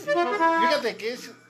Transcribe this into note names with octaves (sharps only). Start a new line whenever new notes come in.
D5
F4
B3
G#4
E4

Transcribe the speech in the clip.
Fíjate que es,